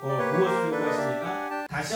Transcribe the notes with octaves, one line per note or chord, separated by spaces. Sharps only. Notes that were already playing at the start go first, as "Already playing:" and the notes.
Already playing: G4
D5
A#3 B4 C#5
C#5
A#3 A#4 C5
D4 A4 B4
D#5
G4 D5 E5
G5
D4 F#5 G#5
D4 G5 A5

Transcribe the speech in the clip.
어, 무엇을 요구하십니까? 다시